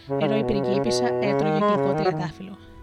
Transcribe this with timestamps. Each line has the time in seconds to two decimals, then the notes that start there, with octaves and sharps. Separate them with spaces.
0.09 C#3
0.21 D#3
0.26 C#3
0.43 B2
0.53 C#3
0.64 B2
0.74 C#3
0.85 B2
1.26 C#3
1.42 D#3
1.60 G#3
1.76 C#3
1.94 D#3
2.05 F#3
2.11 D#3